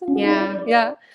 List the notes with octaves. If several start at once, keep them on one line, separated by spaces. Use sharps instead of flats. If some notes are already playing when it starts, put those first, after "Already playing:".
C#4
G#4
D#4
D5